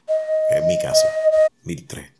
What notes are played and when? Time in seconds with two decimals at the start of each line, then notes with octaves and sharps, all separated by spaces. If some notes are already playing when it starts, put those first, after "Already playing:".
0.09 D#5
0.91 D#5
1.32 D#5